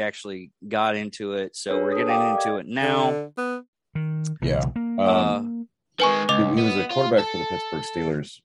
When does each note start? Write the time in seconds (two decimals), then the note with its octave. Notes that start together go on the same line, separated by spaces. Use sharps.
1.69 D4 G#4 B4 C#5
1.92 A4 D#6
2.06 G4 A#4 D5 F5 G5 D6
2.35 D5 D#5 G#6
2.82 D3
3.37 B3
3.95 D#3
4.42 B1 C#3 E3
4.76 A#3
6.00 D#3 G#3 B4 G#5 C#6
6.29 C#2 D#5 D6 F7
6.58 B3
6.91 F4
7.18 A4